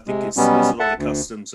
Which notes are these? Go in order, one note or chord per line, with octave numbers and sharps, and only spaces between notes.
C3 G#3
B2 F#3 G3 B3 C#4
A4 E5 F#5 A5
D2